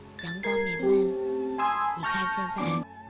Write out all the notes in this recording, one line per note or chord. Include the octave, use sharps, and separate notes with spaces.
A6
A#4 G#6 C7
C4 G4
G#5 A5 C6 D#6 E6 G#6
A5 C#6 F6 G6 A#6
E3 B3 D4 D6